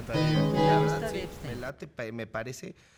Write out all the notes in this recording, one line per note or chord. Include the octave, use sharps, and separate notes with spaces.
D#3 B4 D#5
G#3 C#4
D#3 G#4 B4